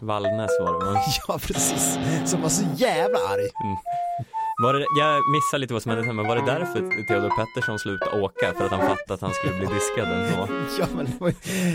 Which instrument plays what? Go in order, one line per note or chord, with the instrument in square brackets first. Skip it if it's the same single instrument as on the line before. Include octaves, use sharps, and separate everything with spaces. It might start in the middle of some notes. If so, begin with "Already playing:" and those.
[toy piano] E5
B4
C6
E6
G5
[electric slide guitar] E3 C4 C#4 F4 G#4 D5
[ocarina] B4
B4
A5
F5
A5
D#6
C#6
[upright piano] A#3
C7
F#5
C#3
F4
F#3
C7
F4
B5
F#6
C#5
[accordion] B4
F4
G3 C#4 D4 F#4
D5
[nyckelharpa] C#5
G#4 C5
A#3 F5
C#4 G#4
B3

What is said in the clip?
Vallnäs var det va? Ja, precis. Som var så jävla arg. Var det, jag missade lite vad som hände sen, men var det därför Theodor Pettersson slutade åka? För att han fattade att han skulle bli diskad ändå? Ja, men det var ju,